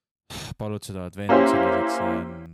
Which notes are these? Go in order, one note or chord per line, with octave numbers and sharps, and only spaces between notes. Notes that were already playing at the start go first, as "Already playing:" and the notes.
A#3 C#4 E4 G4 C5